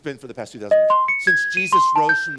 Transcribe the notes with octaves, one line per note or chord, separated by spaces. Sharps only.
D#5
C6
C#7
G#6
D#7
C6
A5
G6